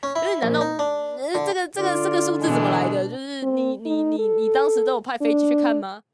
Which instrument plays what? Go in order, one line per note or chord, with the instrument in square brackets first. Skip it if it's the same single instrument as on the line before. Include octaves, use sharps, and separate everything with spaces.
[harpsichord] C#4
E4
A#1
D#4
D4
D3
[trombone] D3 [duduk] F4 [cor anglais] D5
[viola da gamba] B2 D4 [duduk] E3 [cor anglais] G#3
[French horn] C4
D#4
A4
D4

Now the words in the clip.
就是难道呃这个这个这个数字怎么来的？就是你你你你当时都有派飞机去看吗？